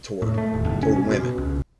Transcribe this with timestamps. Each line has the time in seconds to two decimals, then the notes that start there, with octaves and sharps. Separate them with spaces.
0.22 A2
0.38 A3
0.54 D#1
0.66 F#1
0.83 C#4
0.96 B2
1.11 B2
1.38 C#2